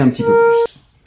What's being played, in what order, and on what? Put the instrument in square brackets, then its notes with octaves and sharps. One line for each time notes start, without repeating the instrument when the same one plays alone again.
[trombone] A#4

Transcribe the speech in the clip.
un petit peu plus.